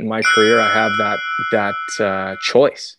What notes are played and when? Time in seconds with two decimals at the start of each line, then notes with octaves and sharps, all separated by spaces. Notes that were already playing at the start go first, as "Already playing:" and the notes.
0.22 E6 F#6 C7 D7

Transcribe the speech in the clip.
in my career I have that that uh, choice.